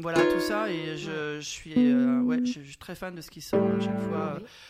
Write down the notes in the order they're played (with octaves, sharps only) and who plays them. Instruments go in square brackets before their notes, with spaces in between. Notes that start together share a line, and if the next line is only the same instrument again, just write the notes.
[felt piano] D#4 B4 [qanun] F4 C#5
[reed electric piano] B3
[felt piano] A2 G3